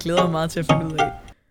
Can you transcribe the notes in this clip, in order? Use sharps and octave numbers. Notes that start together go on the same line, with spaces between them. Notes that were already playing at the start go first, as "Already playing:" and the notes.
D#4 F#4 G#4 C#5
C#2 C#4 D#4 D#5 C#6 D#6
G4 F5 F#5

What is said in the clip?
glæder mig meget til at finde ud af,